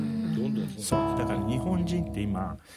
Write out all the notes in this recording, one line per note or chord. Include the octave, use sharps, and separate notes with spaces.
C#2 G#2 B2 E4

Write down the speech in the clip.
そう。だから日本人って今